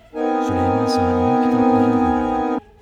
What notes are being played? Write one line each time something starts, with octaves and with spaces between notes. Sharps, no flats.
B3 C4 D#4 A#4 G#5